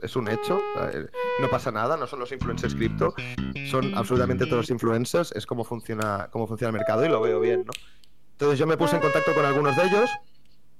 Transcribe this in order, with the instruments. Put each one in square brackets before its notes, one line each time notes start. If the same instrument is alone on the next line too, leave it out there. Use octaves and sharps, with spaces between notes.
[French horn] G#4
B4
[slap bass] E1
C#2
G#1
B2
C2
C#3
G3
F#2
D#3
[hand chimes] E5
A4
F#4
F#4
[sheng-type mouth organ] D4
C#5
G#5